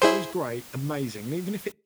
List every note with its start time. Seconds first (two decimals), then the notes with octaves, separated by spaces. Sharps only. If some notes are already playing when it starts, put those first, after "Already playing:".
0.02 E4 G#4 C5